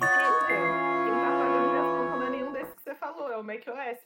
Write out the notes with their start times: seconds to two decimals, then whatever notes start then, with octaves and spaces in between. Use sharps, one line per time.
0.01 F4 C#5 D#5 F#5 C#6 A6
0.50 E3 C#4 E4 F4 C7